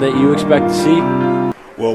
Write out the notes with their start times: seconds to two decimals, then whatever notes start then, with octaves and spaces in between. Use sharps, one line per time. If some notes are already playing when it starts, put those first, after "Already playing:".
Already playing: A#2 D#3 F4
0.13 G2
0.35 A#3 D#4
0.57 G2 F4
0.78 G3
0.99 C3
1.21 F4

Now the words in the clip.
that you expect to see? Well,